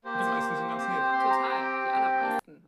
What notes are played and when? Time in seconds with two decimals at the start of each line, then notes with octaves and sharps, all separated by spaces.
0.05 A#3 G4 C5
0.40 A#3 G4
0.76 C4 G4 C5
1.12 C4 G4 C6
1.30 A#5
1.49 C4 G4 G5
1.85 C4 G4
2.21 A#3 D4